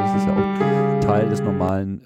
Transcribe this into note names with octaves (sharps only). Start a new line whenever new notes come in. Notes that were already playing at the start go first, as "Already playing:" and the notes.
Already playing: G3 G4
G3
G3
C#3 G#4